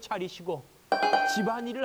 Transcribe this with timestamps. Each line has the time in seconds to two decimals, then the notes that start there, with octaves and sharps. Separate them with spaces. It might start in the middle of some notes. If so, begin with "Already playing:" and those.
0.92 G5
1.03 G#4
1.13 G5